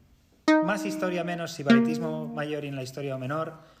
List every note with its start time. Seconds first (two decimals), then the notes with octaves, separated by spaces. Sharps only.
0.48 D#4
1.70 A#3